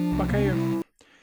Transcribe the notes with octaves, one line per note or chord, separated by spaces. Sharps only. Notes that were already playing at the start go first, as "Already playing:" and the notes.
Already playing: F3 D4
C2
A#3
C3 C4
D4
G3 E4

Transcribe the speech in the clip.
man kan ju...